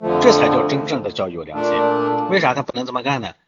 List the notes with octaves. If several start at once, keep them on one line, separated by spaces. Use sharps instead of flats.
F2 D3 F3 A3
A#2 A3 D4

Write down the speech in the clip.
这才叫真正的叫有良心。为啥他不能这么干呢？